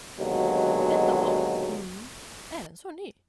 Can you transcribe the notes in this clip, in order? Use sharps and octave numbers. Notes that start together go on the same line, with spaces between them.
D#2 B2 D3 F#3 G#3